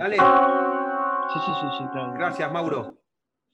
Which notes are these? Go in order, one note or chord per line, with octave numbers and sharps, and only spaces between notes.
C4 C#4 F#4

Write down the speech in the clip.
Dale. Sí, sí, sí, sí, claro. Gracias, Mauro.